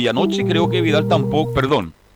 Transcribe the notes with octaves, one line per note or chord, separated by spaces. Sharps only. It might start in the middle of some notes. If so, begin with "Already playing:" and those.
G3 G4
E4
G4
A#2
G#4
A#2 A#4
G#4
G3 G#4
A#4
B2 G#4
A#4
B2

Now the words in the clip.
Y anoche creo que Vidal tampoco, perdón,